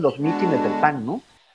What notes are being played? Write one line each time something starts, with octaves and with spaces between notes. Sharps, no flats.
D3 G#3 B3 D4 F#4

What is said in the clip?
los mítines del PAN, ¿no?